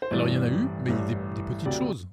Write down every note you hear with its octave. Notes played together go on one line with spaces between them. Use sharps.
C5
A1 G2 E3 D5
A1 G2 E3
D2 C3 F#3 D5